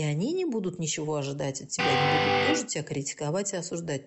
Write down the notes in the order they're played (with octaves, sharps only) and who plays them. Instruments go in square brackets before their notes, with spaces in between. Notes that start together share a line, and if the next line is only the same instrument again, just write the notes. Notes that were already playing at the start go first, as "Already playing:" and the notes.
[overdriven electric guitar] B3 G4